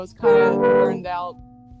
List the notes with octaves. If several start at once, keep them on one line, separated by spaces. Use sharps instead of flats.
D3 G3 A#3 A#4
B4